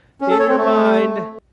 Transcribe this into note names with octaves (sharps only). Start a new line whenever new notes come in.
C#4
A4
C#5
C4
A3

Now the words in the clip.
in your mind